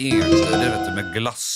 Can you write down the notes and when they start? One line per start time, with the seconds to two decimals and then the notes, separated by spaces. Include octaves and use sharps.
0.11 E4
0.21 D#5
0.32 C5
0.42 E5
0.53 F#5